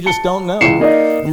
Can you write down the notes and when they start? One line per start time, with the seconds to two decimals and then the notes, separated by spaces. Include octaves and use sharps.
0.06 A5 C#7 G7
0.61 C#2 E3 C7 C#7 E7
0.80 A#3 D#4 D5 D#5